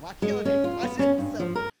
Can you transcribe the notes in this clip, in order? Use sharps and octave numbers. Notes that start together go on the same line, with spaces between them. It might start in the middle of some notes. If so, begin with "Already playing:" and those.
G#3
C#4
F4
B3
C#4
G2
F3
A#4